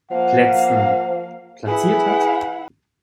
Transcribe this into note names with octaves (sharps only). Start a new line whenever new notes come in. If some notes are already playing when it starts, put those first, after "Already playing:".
F3 A#3 F5 F#5
E4 G#4 B4 F#5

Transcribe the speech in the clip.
Plätzen platziert hat.